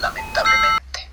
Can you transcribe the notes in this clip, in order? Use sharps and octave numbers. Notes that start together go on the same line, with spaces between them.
A5
E6 G6 C7 F#7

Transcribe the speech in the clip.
lamentablemente.